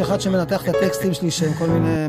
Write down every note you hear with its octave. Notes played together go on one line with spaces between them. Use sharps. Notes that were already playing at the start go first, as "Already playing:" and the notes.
Already playing: C#2 B2 A3 G#4 B4
A4 C#5
A1 A2 F#3 B3